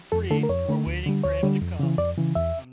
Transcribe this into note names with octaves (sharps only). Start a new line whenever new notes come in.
F2 A4
D3 A3 A4
A#4
F2 C#5
D3 A3
D2
D3 G3
D2 C#5
D3 G3
F2
C#3 E3
F2 D5
C#3 E3
E2 E5